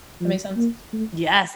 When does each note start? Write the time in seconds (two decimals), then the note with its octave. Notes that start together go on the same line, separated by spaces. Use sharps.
0.21 F3
0.57 A#3
0.93 A3